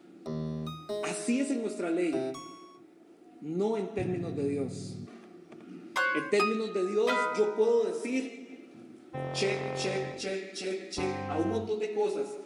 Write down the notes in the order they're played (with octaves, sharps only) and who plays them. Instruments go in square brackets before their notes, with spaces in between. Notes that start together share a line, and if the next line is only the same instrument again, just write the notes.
[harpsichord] D#2
D#6
G#3
C3
C#6
[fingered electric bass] G#2 B2 D3 F#3
[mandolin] C5 C#5 F#6
D#6
D#4 B4 F6
[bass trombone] F1 [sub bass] C#3 [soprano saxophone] C4
[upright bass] G2 [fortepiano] D3 [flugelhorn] C4